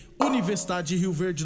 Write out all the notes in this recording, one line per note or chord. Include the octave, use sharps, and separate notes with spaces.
C#4 D#5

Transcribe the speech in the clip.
Universidade de Rio Verde.